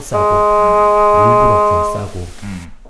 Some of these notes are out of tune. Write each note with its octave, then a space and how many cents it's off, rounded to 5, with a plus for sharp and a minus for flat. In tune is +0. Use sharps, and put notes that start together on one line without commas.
G#3 +5